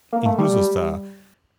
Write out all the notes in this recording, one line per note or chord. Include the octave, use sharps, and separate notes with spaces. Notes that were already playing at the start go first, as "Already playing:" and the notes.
A#3
A3
G3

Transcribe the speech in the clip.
Incluso hasta